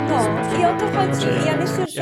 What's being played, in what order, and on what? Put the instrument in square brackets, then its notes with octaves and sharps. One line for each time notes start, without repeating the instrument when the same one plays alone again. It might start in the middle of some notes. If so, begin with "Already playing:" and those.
Already playing: [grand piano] A2 D4
E3
E3
A2
A2
A2
E3
C#3
C#3
E3
C#3
E3
A3